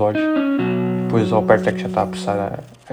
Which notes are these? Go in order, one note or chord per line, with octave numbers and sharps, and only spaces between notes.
D#4
C#4
B2 F#3